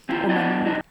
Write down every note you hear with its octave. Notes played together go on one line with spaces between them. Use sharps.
C4 E4 F4
B3 D4 E4 D5 D#5
F#3 D4 D#4